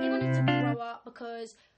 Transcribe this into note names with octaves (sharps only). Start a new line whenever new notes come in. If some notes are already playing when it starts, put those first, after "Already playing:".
Already playing: C4 E4
C3
D4 F4